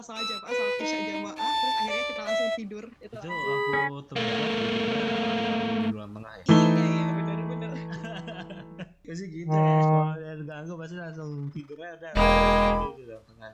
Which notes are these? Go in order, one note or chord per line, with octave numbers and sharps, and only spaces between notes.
E6
B4
D#4
A5
D5
E5
B5
G#4
C#4
A3 A#3
E3 A3 D#4 A5 G7
D#3
E1 G#3 A#3 G#4 G5 B5 D6